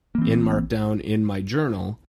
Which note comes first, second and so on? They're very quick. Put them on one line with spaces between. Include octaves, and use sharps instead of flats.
A#3 E3 C4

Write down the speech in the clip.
in markdown in my journal